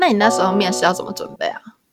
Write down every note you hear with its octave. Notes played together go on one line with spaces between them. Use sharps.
B2 C#5 F#5 A5 D6